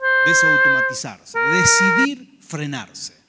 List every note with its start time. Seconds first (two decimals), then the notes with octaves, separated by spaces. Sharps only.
0.02 C5
1.36 A#4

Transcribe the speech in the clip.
desautomatizarse, decidir frenarse.